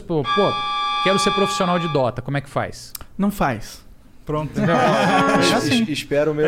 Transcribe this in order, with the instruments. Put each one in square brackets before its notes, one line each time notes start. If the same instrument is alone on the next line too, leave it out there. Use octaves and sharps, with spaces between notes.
[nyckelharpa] G#5 D6
[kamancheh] D#5 G#5 [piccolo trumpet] G#6
[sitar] G3 C#5 [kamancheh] A3 [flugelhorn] C#4